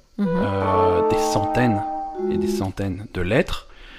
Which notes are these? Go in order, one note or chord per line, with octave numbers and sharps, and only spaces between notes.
B4
A3 D#4 A4 D6
G5
G#3 F4 F#4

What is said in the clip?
Mhm. euh, des centaines et des centaines de lettres.